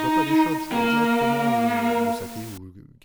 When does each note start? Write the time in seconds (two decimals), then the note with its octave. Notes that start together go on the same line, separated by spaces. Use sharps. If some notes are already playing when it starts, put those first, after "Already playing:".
Already playing: D#4
0.72 A#3